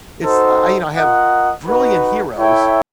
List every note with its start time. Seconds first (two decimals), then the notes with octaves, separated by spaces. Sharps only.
0.22 D#4 F#4 A4 C5
0.94 F4 A#4 D#5 F#5
1.66 D#4 F#4 B4
2.38 E4 A4 C#5 E5 G5